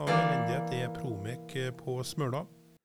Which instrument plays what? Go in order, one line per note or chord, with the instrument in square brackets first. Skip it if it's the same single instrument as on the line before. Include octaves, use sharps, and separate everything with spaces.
[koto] E3 A#3 D5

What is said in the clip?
av elendighet, er Promek på Smøla.